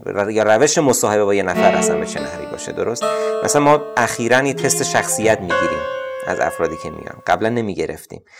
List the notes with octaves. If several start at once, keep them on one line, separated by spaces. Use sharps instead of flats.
F#3 A3 F#4 A#4 E5
D4
A3 D#5 E5
E3 G#4
F4 F5
C5 G5
B1 F2
C5 C#5 F#6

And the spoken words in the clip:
یا روش مصاحبه با یه نفر اصلا به چه نحوی باشه درست؟ مثلا ما اخیرا یه تست شخصیت می‌گیریم. از افرادی که میان. قبلا نمی‌گرفتیم.